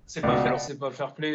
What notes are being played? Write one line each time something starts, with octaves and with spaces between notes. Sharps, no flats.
C#2 B2 D5